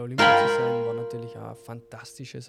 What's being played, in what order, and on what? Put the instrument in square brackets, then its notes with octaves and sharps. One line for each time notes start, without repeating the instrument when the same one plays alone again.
[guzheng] F4 A#4 G5 G#5 B5